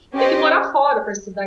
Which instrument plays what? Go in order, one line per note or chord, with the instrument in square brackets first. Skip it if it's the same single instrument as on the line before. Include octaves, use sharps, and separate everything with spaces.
[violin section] C#4 G4 C5 D#5